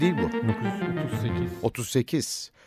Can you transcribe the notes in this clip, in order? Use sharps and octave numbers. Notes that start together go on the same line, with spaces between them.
A3
A#3
A#3
A3
G3
F3
D#3
A2
F2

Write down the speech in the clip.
değil bu. 1938. 38.